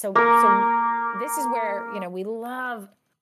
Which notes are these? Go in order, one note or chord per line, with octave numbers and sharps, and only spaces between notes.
A#3 A#4